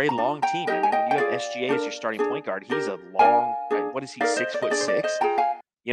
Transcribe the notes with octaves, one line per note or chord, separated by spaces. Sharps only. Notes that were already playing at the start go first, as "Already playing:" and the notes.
A#5
D4 F4
G5 A#5
D#4 G4 A#4 D#5 G5
G#5
D#5 G5
G5
F4 G#4 D5 F5
D4 G4 A#4
D4 G#4
D4 G4 A#4
G4 A#4 F5 G#5
D4
D4 G#4
D#4 G4 A#4 D5 F5
C5 D#5
D5
D#5
D4 G#4 D5
C5
D5
C5 D#5
F4 G#4 G5 A#5
F5 G#5